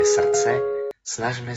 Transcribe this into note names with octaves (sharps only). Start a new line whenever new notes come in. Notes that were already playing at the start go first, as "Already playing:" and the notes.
Already playing: G#4 B4
F5
F5
C#5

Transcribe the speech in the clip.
srdce, snažme